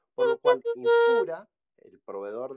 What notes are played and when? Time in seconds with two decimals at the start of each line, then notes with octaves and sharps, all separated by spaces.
0.18 B4
0.26 A#4
0.45 B4
0.65 A#4
0.84 A#4